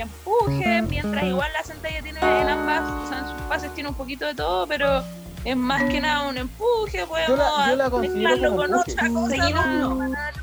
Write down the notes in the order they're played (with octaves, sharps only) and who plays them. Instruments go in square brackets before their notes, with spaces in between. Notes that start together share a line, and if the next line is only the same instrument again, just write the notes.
[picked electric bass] C#3
A3
F1
G#3
F#3
[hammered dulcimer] D3 G#3 [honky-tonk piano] F#4
[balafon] F3
B3 D4 C#5
[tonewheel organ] F#4
A#3
F2
C4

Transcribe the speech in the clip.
empujes, mientras igual la sentadilla tiene en ambas, o sea, en sus fases tiene un poquito de todo, pero es más que nada un empuje, podemos la- yo la considero mezclarlo como con empuje. otra cosa para, no. para darle